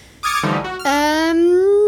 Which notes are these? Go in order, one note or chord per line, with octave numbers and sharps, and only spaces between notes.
D6 D#6 F6 G#6 A6 C#7
D3 E3 F3 G3 A3 D#4
F#4
F6